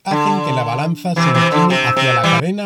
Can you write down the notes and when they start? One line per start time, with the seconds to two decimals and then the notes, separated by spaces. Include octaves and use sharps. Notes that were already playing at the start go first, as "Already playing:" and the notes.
0.11 D3
1.16 C3 E3
1.34 C3 E3
1.52 D3
1.70 C3
1.97 C3
2.23 E3 G3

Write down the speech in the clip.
hacen que la balanza se incline hacia la cadena